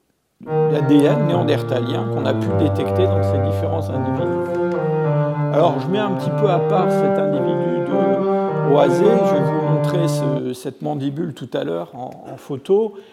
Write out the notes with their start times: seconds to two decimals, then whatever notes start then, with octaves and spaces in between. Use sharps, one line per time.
0.47 D#3
0.76 D#3
1.05 D3
1.33 A#2
2.19 A2
2.47 G2
2.75 G2
3.90 C3
4.19 F3
4.47 F3
4.76 D#3
5.04 D3
5.33 D3
5.62 C3
5.90 C3
6.19 D3
6.48 D#3
6.77 G3
7.33 F3
7.91 G3
8.19 G3
8.48 D#3
8.76 F3
9.05 G3
9.34 D#3
9.62 D3